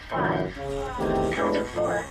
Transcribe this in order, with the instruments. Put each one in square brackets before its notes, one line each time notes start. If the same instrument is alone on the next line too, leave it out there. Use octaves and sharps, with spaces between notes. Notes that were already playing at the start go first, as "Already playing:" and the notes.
[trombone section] F#2 A#2 D3 E3
C#3
E2 D#3 A3 C4 G4
A1 E2 G#3 C#4 D4 B4
A2 F3